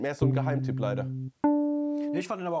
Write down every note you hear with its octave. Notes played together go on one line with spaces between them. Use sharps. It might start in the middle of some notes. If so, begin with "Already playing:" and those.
C3
D4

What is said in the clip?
mehr so ein Geheimtipp leider. Ja, ich fand ihn aber